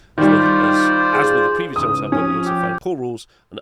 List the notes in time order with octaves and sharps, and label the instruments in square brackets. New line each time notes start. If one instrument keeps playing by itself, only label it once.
[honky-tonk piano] D#3 G3 [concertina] F4 C5 D5
[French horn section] G#4
[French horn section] G#2 C#3 E3 [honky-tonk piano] D#6
[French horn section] F3 [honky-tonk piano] C#4 [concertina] D#6
[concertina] G4